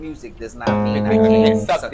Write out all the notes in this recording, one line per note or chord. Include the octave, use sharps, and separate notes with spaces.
G#2
A3